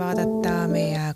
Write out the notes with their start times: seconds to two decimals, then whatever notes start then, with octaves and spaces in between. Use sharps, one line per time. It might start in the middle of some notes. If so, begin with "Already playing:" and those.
Already playing: G4
0.12 A3 A4
0.40 G4
0.69 D4 D5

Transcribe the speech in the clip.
vaadata meie